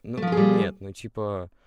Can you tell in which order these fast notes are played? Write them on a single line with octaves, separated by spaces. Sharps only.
A3 F3 F4 G#4 G3